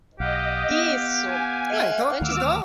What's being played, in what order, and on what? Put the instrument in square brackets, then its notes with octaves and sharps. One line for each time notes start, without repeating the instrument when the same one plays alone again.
[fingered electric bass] B1 [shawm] G4 [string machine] D#5 [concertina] F5 F#5
[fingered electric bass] B3
[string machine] G#5
[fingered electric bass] D2 D#3 A3 [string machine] D6 E6 F6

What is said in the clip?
Isso. Ué, então, é, então,